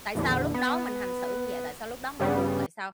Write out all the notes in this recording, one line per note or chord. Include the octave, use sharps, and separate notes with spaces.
A#1 E2 D3
B3
G2 C#3 G3 B3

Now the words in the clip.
Tại sao lúc đó mình hành xử như vậy? Tại sao lúc đó mình buồn? Tại sao?